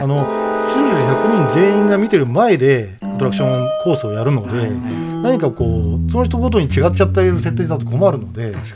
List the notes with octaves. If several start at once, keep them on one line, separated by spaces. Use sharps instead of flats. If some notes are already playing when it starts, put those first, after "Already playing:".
A3 C4 D#4 G4 G#4 B4
G2
D#5
B2
E3
E2
F#2
A#2